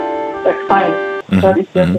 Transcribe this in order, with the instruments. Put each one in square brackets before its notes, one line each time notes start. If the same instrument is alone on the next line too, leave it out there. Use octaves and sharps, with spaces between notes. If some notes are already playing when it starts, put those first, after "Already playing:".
Already playing: [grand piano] D4 E4 F4 G4 [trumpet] A4
[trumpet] G4
[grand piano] D4 F4 [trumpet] G4